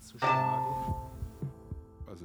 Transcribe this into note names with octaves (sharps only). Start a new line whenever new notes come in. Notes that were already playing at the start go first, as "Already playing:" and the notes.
C3 D5 A5